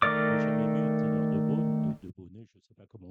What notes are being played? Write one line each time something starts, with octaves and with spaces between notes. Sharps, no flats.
D#3 A3 A#4 D5 D6